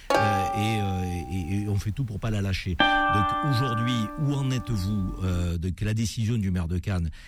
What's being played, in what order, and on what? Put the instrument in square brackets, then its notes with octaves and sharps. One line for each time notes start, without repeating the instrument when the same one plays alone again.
[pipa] C#4 G4
[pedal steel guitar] D4 G5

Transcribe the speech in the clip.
euh, et, et, on fait tout pour pas la lâcher. Donc aujourd'hui, où en êtes-vous euh, de la décision du maire de Cannes,